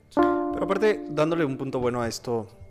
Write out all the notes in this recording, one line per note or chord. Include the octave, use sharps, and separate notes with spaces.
D4 F4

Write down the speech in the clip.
Sí. Pero aparte, dándole un punto bueno a esto